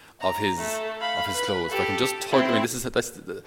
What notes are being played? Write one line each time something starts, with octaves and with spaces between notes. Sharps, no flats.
A#5
A3
F5 B5
B4 B5
G4 A4
C4 E4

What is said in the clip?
of his of his clothes. If I can just touch, I mean, this is that's,